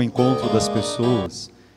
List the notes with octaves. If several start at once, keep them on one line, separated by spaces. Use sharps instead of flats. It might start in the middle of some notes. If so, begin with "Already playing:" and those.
D2 A4 D#5 G5
G#3 A#3 D4 D#4
D4 D#4
F#3 G3 E4 F5